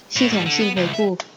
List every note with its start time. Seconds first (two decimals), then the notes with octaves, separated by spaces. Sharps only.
0.16 A2
0.30 G#2 G3
0.46 D3
0.61 B3
0.77 C#2
0.93 E5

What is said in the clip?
系统性回顾